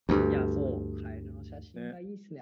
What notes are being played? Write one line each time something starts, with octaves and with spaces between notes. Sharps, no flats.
D2 G2